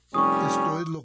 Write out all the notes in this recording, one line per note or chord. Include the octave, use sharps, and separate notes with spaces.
F1 G3 C#4 C#6 D#6